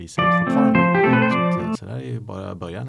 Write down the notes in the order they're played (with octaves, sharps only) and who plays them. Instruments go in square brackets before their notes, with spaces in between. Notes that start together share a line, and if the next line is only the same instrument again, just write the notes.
[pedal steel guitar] F3 D5
A3 C4
F3 C5
G4
A3 C4 A4
B4
C5
F3 D5
A3